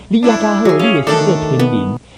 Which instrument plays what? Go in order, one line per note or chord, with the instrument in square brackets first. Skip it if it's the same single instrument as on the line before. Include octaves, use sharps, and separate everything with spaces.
[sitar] D4 E4
[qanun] F#3 G#4
[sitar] C#4 [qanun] F5
[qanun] D#3 A3 [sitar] D4 A4 D5
[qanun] B3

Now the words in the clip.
你也较好，你也生做天人。